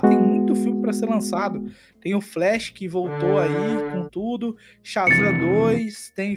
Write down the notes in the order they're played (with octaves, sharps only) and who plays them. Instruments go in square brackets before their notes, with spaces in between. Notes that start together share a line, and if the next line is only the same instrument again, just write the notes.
[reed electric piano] G#3 B3 F#4
[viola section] D3
[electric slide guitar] F2 C3 E3 [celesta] A6 C#7